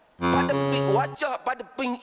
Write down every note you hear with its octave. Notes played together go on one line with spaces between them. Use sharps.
F2
C#3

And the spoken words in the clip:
pada wajah pada